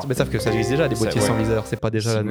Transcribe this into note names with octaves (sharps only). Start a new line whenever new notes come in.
C2
F4 G4
G3 C4 A#4